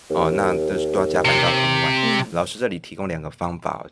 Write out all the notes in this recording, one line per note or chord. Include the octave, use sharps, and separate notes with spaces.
D#2
C3